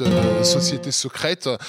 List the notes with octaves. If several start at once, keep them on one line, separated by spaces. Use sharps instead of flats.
F#3
F3
A#2
F3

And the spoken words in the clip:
euh, société secrète